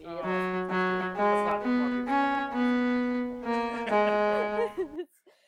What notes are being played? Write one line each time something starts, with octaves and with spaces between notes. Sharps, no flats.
F#3
F#3
G#3
B3
C#4
B3
A#3
G#3